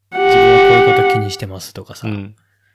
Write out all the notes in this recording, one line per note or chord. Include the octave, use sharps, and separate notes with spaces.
G4 F#5